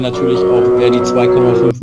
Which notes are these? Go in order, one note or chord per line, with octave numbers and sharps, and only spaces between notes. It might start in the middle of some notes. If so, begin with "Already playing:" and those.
Already playing: F#3
F#2 D5
F#3 D#5
B2 D#5
B2 E5
F#3
F#3
A#2